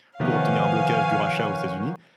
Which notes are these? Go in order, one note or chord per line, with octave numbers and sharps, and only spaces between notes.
C3 D#3 F3 A#3 B3 C#5 F5 G#5